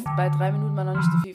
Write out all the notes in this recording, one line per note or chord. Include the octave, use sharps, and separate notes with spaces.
D3
F3
E3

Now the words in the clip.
jetzt bei drei Minuten mal noch nicht so viel